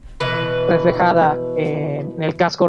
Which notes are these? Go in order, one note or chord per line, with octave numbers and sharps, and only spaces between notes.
B2 E3 B4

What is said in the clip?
reflejada en el casco